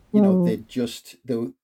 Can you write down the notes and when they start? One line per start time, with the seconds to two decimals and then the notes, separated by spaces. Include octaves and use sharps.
0.13 G#3
0.23 G3
0.30 F#3
0.40 F3